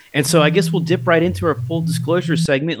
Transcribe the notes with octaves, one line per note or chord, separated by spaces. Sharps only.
C#3
E3
E3
C#3
B2
F#2
G#2
B2
C#3
E3
B2
C#3
E3